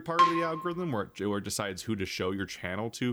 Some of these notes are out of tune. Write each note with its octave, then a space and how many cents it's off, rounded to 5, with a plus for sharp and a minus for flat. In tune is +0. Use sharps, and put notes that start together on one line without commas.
C6 +20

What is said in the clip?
part of the algorithm where it, where it decides who to show your channel to